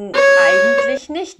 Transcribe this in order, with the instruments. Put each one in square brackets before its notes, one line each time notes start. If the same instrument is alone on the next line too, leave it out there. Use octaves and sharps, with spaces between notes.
[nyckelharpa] C#5